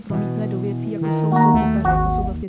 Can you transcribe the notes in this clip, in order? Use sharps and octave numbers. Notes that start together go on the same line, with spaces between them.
B2 E3
D#3
A#3 F#4 A#5
D#2 A3
G#1 F#4